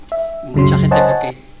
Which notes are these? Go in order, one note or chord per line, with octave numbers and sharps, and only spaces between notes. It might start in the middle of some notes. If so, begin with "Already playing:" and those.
E5
C#2 F#2 C#3 F#3 C6
C5 C#5 D#5 F#5 G#5 A5